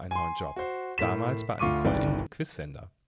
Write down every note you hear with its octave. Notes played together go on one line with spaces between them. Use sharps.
G#5 C6
F#4 C5
A2 A#4 B6 E7
D2 F4 C#6 D6 D#7
G1 C2 D#3 B4 D5 G5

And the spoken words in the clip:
einen neuen Job. Damals bei einem Call-in-Quiz-Sender.